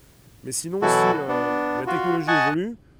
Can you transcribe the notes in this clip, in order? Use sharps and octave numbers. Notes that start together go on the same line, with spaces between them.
B2 E3 F#3 E4 F#4 A4
B3 D4
F4 F#4
D#5 F#5 G#5 A5 C#6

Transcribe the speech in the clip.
Mais sinon, si la technologie évolue,